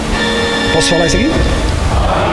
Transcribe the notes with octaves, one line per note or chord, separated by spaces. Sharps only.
C#4 A#4 A6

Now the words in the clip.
posso falar isso aqui?